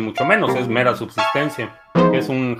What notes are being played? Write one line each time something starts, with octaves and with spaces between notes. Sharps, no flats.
F5
C3 G3 A#3
E5 G#5 A5 C#6 F6 G#6
E3 F3 G#3 B3 D#4 C5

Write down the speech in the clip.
mucho menos, es mera subsistencia. que es un